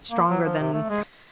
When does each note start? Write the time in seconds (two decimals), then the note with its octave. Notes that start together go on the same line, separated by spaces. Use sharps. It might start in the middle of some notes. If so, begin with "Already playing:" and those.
0.11 A#3
0.29 F#3
0.44 F3
0.59 C3
0.73 A3
0.89 G#3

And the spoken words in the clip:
stronger than